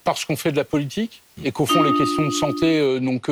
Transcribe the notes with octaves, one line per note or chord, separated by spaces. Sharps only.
D4 F4 D#6 F7 G7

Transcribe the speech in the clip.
Parce qu'on fait de la politique et qu'au fond les questions de santé n'ont que